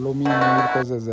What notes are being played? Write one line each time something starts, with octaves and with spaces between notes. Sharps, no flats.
B2 A3 F#4
F#4
E4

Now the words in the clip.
lo mismo irte desde